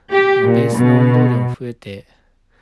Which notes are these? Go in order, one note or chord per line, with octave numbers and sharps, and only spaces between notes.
G4
A#2
B2